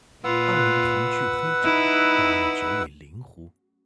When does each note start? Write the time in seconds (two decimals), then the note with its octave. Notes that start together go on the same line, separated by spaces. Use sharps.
0.24 A#2 F4 B4 F#5 E6
1.62 D#4 E4